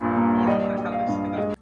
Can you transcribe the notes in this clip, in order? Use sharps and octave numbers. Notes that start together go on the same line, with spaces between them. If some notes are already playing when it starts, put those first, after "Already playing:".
Already playing: A#1 G2 A#2
A#3
G3 D#5
G3
F5
G2
G#3 D#5